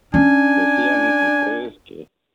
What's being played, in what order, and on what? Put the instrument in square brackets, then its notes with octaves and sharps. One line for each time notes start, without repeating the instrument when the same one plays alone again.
[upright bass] C#4 [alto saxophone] D4 [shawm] G#5